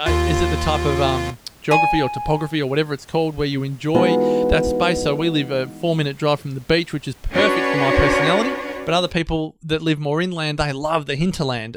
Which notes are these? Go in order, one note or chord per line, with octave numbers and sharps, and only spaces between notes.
D#2 F4
G#5
E3 G#3 B3 D#4 F4 F#4
C#4 D4 F#4 B4 C#5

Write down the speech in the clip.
Uh, Is it the type of um, geography or topography or whatever it's called where you enjoy that space. So we live a four minute drive from the beach, which is perfect for my personality. But other people that live more inland, they love the hinterland.